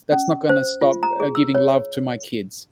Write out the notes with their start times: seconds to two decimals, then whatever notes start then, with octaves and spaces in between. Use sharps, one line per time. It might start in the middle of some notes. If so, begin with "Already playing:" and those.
0.12 C#4
0.49 C5
0.81 F4
1.03 A#5
1.20 G#4
1.35 E6
1.55 C#5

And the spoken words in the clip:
That's not going to stop uh, giving love to my kids.